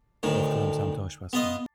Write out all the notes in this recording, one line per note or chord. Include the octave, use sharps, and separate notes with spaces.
D2 A2 D#3
B3 F4 D#5